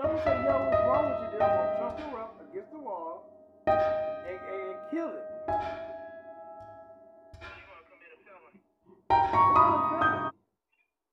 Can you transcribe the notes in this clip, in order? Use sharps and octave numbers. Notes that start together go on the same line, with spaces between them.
D#5
E5
E5
D#5
E5
D#5 G5
D#5 G5
E5 G#5
G5 A#5
A#5 C#6
B5 D#6
D#6 G6